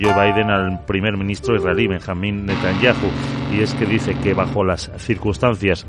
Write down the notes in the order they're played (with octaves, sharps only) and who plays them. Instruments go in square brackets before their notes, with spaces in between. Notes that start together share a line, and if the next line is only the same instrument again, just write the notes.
[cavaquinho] F5 A5 D6
[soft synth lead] G4
[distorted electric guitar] A#2 C#3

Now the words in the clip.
Joe Biden al primer ministro israelí Benjamin Netanyahu y es que dice que bajo las circunstancias